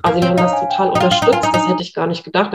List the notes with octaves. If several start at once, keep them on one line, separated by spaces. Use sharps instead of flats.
A#3 F5
C4 C#5
D#4 F5
G#5
G5
D#4
F4
F4
D#4
F4 G#5
D#4
D#4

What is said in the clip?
Also die haben das total unterstützt. Das hätte ich gar nicht gedacht.